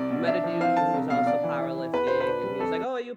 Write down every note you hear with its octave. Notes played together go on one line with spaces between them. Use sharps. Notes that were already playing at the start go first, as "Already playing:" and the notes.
Already playing: C2 D5
B2
D4 E5
F3
C4 F5
D3 A5
C2
B2 F5
D4 D5
E3
E4
E3
E2 B4
D3 C5
B4
D4
G3
F2 A4